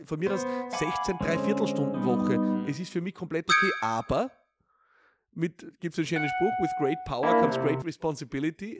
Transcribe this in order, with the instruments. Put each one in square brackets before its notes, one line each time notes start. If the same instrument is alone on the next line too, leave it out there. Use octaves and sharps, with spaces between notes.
[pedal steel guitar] B3 C5
F5 F#5 G#5 B5 D6
D3 G#3 C4 C#4
G3 B3 D#4
[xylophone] D#6 E6 G6 G#6 C#7 D7
[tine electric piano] F#5
A#3 D4 E4
C3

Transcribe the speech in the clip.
Von mir aus 16 Dreiviertelstunden Woche. Mhm. Es ist für mich komplett okay, aber mit, gibt's einen schönen Spruch, with great power comes great responsibility.